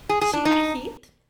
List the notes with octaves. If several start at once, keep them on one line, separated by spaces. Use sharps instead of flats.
G#4
G#4
D4
D#4